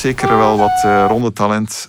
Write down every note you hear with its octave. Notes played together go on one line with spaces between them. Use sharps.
G4
F#5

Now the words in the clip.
zeker wel wat uh, rondetalent